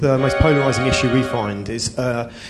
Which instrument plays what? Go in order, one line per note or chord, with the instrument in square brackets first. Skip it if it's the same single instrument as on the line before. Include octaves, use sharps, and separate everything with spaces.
[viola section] G4 C#5 D#5 F5 F#5